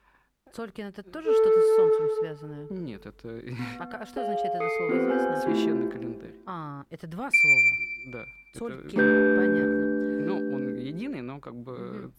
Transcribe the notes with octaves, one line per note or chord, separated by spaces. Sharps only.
A4
B3
G#4 C#5 F5
A4 D#6 C7 C#7
B3 C4 F4 G4 B4 C5
B3 C5 G#5 G6
A3 E4 F4 G4
D7
A3 D4 G4 B4 G6